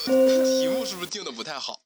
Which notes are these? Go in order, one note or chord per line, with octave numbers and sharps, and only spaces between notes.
C4 C5